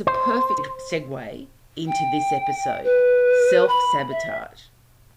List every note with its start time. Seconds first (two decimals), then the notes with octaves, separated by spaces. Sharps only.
0.07 C5
1.87 G5
2.84 B4
3.68 B5
4.10 E5